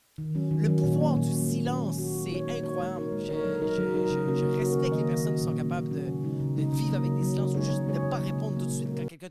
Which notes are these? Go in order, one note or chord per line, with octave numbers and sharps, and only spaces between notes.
D#3
F#3 C#4
D#3
F#3 C#4
A#2
A#3 C#4
A#2
A#3 C#4
G#3
C#4 F#4
G#3
C#4 F#4
A#3
D#4 F#4 C#5
A#3
D#4 F#4 C#5
G#3
D#4 A#4 C#5
G#3
D#4 A#4 C#5
F#3
D#4 A#4
F#3
D#4 A#4
C#3
A#3 C#4 F#4 A#4
C#3
A#3 C#4 F#4 A#4
D#3
A#3 F#4 D#5
D#3
A#3 F#4 D#5
A#2
F#3 C#4 F#4
A#2
F#3 C#4 F#4
C#3
G#3 D#4
C#3
G#3 D#4
C#3
F#3 A#3
C#3
F#3 A#3
C#3
G#3 D#4 G#4 C#5
C#3
G#3 D#4 G#4 C#5
C#3
F#3 A#3
C#3
F#3 A#3
A#2
G#3 C#4 F#4 A#4